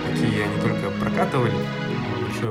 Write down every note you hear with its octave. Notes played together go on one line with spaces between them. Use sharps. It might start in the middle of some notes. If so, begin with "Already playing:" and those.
Already playing: D#2 D#3 F#3 B3 D#4 G#4 A#4
G#2 E3 G#3 C#5
C#3 E3 G#3 B4
G#4
A#2 G#3 B3 D#4 F#4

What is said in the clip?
какие они только прокатывали, большой